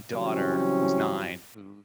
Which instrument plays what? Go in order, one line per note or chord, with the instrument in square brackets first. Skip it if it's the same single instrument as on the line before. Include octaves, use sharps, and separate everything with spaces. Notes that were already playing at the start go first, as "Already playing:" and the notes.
[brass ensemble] C#3 E3 F#3 G3 C4 C#4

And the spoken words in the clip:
daughter, who's nine, who